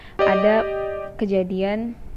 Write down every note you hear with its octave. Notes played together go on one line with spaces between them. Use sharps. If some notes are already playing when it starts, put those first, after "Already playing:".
G4 D5 D#5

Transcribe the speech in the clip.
ada kejadian,